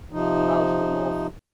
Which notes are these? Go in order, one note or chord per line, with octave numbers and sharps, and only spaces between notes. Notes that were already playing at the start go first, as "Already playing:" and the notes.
C3 F3 D#4